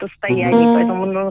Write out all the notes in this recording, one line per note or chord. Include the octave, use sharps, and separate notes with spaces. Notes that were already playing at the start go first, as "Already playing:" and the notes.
B2
A#2
B2
A#3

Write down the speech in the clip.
расстояний, поэтому мы